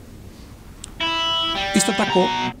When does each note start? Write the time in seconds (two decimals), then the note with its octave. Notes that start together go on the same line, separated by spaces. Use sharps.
1.01 E4
1.55 G3
2.07 B2 A#5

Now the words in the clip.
Isto tako,